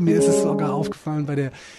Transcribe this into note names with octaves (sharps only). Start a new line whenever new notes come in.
G#3
C#4
G3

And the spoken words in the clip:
Mir ist es sogar aufgefallen bei der